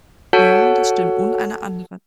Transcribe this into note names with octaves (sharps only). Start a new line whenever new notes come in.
F#4 A4 C#5 F#5 A5